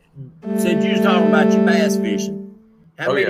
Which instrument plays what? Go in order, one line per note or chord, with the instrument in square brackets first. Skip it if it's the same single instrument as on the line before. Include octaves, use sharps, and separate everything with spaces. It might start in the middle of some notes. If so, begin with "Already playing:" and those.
[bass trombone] G3 [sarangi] A3